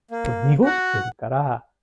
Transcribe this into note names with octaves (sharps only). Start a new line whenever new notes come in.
A#3
F#4 F#5